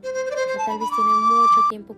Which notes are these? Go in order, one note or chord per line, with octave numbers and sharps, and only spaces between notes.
C5
C5
C5
D5
C5
C5
A5
B5
B5
D6